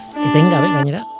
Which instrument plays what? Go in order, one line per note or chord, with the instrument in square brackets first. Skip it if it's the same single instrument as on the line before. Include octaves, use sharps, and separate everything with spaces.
[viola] D4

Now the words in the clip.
etengabe gainera,